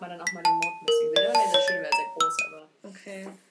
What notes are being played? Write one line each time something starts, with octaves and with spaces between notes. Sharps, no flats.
B6
A5
D#7
A#4
D5
A5
C#5
A6
A#5
E6
D#7